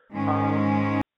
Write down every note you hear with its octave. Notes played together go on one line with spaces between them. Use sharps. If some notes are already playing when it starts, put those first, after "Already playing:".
G#2 D#3 G#3 C#4